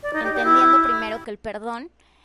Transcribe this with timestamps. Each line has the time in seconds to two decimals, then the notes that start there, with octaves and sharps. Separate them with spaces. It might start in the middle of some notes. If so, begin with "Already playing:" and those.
0.03 D5
0.13 D#4
0.24 G4
0.34 G4
0.45 E4